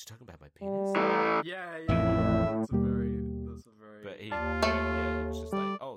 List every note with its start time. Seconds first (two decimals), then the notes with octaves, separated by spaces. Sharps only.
0.62 G3
0.96 E3 A3
1.88 A1 F2 A2 E3 E5
2.71 D#2 B2 G3 A#3 G4
4.32 D#2 F4 D5 A5
4.63 A3 A4 C#5
5.53 G3 D5